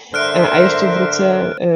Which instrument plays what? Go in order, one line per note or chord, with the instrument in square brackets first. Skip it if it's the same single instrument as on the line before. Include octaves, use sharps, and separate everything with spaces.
[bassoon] D3 [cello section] A#4 C5 E5 [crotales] F6 F#6 D7